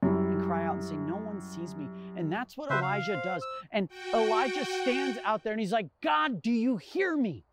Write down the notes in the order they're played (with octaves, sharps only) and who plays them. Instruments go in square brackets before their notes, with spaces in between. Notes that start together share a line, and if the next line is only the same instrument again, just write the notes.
[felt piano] F#2 G3 E4
[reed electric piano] C#3 F#4 [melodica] B4 C5 E5
[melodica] F5
[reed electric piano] C5
[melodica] E6
[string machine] F#4 G5